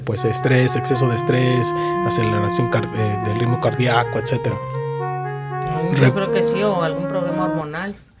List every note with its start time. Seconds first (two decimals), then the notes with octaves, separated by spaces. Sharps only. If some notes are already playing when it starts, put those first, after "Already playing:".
Already playing: C3
0.17 F#4
0.42 G#4
0.67 F#4
0.93 F4
1.18 D#3
1.56 D#3
1.94 F#3
2.08 F3
2.22 D#3
2.36 F3
2.70 G#4
2.96 F#4
3.22 F4
3.47 D#3 F#4
3.66 G#4
3.72 C#3
3.85 A#4
3.97 A#2
4.04 G#4
4.23 C3 A#4
4.42 A#2
4.48 C3 C5
4.73 C#3 A#4
4.99 F#4
5.24 G#4
5.50 F#4
5.75 D#3 A#4
6.01 C4
6.26 A#3
6.52 C4
6.77 C#4
7.02 C#4
7.28 D#4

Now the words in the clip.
pues estrés, exceso de estrés, aceleración eh, del ritmo cardíaco, etcétera. Mm, yo creo que sí, o algún problema hormonal,